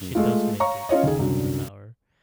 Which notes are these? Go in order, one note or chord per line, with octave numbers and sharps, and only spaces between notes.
G#3 A3 F4
C#5 F5 A#5 C#6
C#4 F4 C#5 D#5
D#2 C#3 G#4
C2 F#2 D3